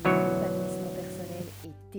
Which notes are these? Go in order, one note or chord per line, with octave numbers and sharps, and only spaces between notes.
D2 B2 E3 F#3 C#5